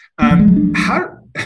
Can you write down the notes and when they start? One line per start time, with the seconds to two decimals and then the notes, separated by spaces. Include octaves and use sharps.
0.22 A#3
0.31 F3
0.39 G#3
0.48 F#3
0.56 D4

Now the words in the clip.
Um, how